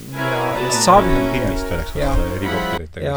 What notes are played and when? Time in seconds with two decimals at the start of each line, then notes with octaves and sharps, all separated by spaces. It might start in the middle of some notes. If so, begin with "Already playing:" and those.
0.15 C4 E4 A#4 B4 C#5 G#5
0.53 B3 F#4 B4 D5 A5 A#5
0.92 C#4 E4 F#4 A#4
1.52 A#4
1.95 C#4 D#4 C5
2.42 F3 G3 G#3 E4 F#5 B5